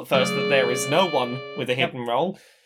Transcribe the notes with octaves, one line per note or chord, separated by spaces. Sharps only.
C#3 F#3 A3 D5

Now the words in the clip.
at first that there is no one with a hidden role.